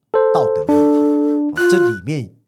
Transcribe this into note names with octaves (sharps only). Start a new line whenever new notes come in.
A4 C5
D4 A4
F4 F#6